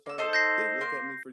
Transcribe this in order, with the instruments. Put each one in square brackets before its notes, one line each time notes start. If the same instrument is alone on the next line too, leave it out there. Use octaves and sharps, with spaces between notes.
[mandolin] A#3 E6
D#4 A4 C5
[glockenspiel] G6 A#6 C7
[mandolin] A#3 C6